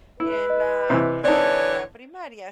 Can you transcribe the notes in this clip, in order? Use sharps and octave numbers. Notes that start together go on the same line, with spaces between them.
E4 B4
D#5
C3 E3
D3 E3 C4 D#4 C#5 D5 A5